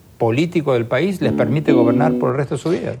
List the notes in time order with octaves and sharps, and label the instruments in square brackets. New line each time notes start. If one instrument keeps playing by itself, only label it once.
[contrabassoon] D2
[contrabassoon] B2 [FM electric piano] C#4 E4